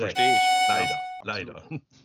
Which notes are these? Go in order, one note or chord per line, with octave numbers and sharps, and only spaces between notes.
F#5